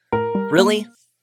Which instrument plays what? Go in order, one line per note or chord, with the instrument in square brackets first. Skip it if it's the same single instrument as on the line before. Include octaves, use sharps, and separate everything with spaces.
[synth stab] A2 [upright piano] A#4
[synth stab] G3
A#3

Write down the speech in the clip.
really?